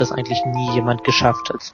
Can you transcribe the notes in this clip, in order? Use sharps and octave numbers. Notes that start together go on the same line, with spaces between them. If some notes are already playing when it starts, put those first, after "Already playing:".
Already playing: E4 G4 B4 A5
F5
G5
A5
E4 A4 C5 B5
C6
D6